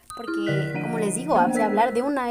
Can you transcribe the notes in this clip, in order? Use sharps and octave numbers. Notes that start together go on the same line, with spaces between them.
D#6
E4 F6
D3 D5 D#5 F#6 B6
F3 D4 F#5 D#7
A#3 B3 D4 C5 G5
A#4 C5 E6 B6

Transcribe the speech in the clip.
porque, como les digo, o sea, hablar de una